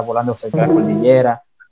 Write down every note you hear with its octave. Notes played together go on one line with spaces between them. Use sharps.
D#3
F#3
E4